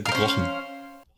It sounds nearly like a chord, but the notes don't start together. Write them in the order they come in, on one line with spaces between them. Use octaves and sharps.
F5 A#4 C5 C#4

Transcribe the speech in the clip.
gebrochen.